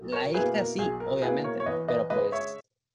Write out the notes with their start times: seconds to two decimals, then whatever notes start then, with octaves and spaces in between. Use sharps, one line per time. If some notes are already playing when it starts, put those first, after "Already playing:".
Already playing: B1
0.12 A#4 C#5
0.34 B2 A#3 E4 G#4 B4
0.56 A#4
0.78 B1 G#4
1.00 A#4
1.22 B2 A#3 E4 G#4 B4
1.44 A#4 C#5
1.60 C#5
1.66 E2 B4 D#5
1.88 B4 D#5
2.10 C#3 G#3 B4 D#5
2.32 C#5 E5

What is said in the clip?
La hija sí, obviamente, pero pues